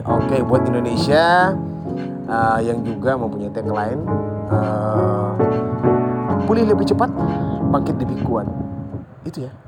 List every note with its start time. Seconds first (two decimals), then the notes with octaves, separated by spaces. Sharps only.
0.07 B2 A3 C#4 E4
0.53 B2 A3 C#4 E4
0.96 E3 G#3 C#4
1.41 E3 G#3 C#4
1.85 C#3 F#3 B3
2.29 C#3 F#3 B3
2.73 D3 G#3 C#4
3.18 D3 G#3 C#4
3.62 G#2 G#3 D4 A4
4.06 G#2 G#3 D4 A4
4.51 A2 F#3 C#4 F#4
4.95 A2 F#3 C#4 F#4
5.39 B2 A3 D4 F#4 A4
5.83 B2 A3 D4 F#4 A4
6.28 F#2 C#3 G#3 D4
6.72 F#2 C#3 G#3 D4
7.16 C#2 C#3 E3 G#3 C#4
7.60 C#2 C#3 E3 G#3 C#4
8.05 C#3 G#3 C#4
8.49 C#3 G#3 C#4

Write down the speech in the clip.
Oke, buat Indonesia uh, yang juga mempunyai tagline uh, pulih lebih cepat, bangkit lebih kuat. Itu ya,